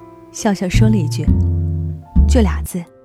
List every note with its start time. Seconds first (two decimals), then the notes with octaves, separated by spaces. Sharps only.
0.74 A#2 C#3
1.27 F2 D#3
2.16 D2 E3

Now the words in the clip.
笑笑说了一句：“就俩字，